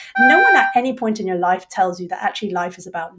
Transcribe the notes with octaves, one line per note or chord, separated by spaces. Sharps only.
G5